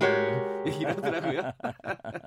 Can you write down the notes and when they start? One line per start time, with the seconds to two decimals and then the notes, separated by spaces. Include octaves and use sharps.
0.01 G#3 F#4 G4 A#4 C#5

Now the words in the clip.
위원은 얘기를 하더라고요.